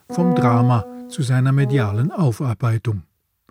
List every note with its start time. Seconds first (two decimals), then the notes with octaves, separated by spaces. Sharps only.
0.10 B3
1.58 G#3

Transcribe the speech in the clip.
vom Drama zu seiner medialen Aufarbeitung.